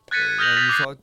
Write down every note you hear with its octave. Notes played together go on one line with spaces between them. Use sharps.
F#6 G#6 A6 B6 C#7 D#7
D#6 F6 G6 A#6 F7 F#7
A6 B6 F7
D6 F#6 A6 C7